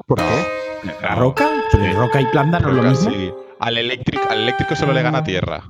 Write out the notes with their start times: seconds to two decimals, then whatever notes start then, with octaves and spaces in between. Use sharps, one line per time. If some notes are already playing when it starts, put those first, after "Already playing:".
0.19 D#4 C5
1.37 A4 A5 G#6
2.73 C4 G4 G#4 D5
4.16 G4 G5
4.86 D#3